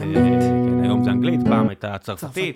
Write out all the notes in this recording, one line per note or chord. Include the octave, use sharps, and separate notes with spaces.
B2 B3 F#4
B2 A3 C#4